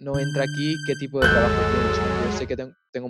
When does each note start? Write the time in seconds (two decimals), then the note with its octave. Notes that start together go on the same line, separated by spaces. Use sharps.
0.14 D3 G6
1.22 G1 D#2 F#3 G#3 A4 F#6 G6